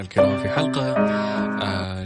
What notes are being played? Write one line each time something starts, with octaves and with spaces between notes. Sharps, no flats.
C3 D5
C3
G#2 D#5
G#2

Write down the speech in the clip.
الكرام في حلقة آه،